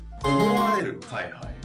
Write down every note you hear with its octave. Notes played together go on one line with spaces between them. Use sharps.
C#3 C6
G#3
F#4